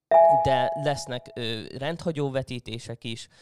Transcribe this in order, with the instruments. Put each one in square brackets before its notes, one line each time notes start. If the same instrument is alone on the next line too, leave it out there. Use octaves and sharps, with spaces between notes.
[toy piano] E5 G#5